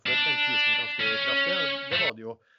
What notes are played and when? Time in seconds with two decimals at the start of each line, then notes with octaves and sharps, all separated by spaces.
0.07 D4
1.00 C#4
1.93 A3